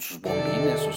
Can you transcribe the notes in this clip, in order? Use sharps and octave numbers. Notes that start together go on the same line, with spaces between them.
F2 C3 D#3 A4 D5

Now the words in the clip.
sus bombines, sus